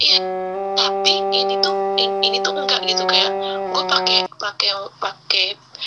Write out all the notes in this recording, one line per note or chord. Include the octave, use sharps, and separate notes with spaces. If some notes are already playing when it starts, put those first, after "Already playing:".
F#3
G3
F#3
G3
F#3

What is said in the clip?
Nah, iya. Tapi ini tuh ini tuh enggak gitu. Kayak gue pakai pakai pakai